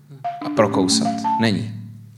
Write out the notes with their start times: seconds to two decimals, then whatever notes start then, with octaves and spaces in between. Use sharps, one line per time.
0.24 F5
0.41 D4
0.57 G4
0.71 C#4
0.90 A3
1.05 F5
1.24 A5